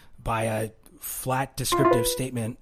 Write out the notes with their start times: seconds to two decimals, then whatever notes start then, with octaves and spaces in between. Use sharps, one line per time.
1.72 F4
1.78 E4
1.85 F4
1.91 B4